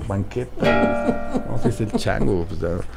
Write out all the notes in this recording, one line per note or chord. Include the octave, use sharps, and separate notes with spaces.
G3 A#3 E5 G#5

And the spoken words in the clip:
banqueta, güey. No si es el chango, pues ya.